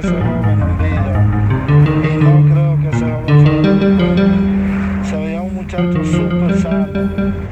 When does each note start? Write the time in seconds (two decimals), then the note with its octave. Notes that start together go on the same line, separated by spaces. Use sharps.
0.04 G3
0.08 F3
0.21 G#2
0.26 A#2
0.44 G#2
0.61 F2
0.79 F2
0.92 F2
0.97 G2
1.15 G#2
1.33 G#2
1.50 C3
1.68 D3
1.86 D#3
2.04 D#3
2.21 D3
2.93 A#2
3.28 D3
3.46 D#3
3.64 G3
3.81 G3
3.99 F3
4.17 G3
5.78 F3
5.95 D#3
6.13 F3
6.30 F3
6.49 G3
6.71 G3
6.95 G3
7.18 G3